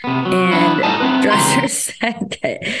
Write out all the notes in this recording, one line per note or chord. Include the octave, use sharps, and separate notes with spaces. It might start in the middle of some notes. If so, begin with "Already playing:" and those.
C3 B3
F#3
B3 D4 E4
A2 G3 D#4 D#5 G#5 A5
B3 C4 E4 B4
C#2 E3 G4 A#5 C6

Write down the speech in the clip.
And Dresser said that